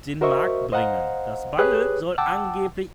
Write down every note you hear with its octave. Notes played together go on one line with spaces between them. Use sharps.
F#4 A#4 C5 D#5 E5 C#6
C5 D#5 F5 F#5 A#5
G4 G#4 B4 C#5 D#6 F#6
F#5 G5 A5 D6 E6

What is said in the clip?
den Markt bringen. Das Bundle soll angeblich